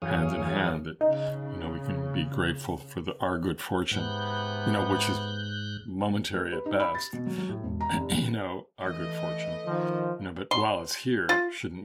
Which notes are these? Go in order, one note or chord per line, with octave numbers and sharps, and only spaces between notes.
F#2 E3 G#4 C#5 F5 D#6
C#3 D#4
G#2 C3 B3 F#6 G6
A3
B4
D#4
B5
A6
B2
F#3
F#3
A2
E1
A#5
F1
E3 A3 D#5
D#3 F3
C6
F4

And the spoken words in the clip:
hand in hand that, you know, we can be grateful for the, our good fortune, you know, which is momentary at best, you know, our good fortune, you know, but while it's here, shouldn't